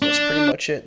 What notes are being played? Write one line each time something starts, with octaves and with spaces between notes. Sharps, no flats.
D4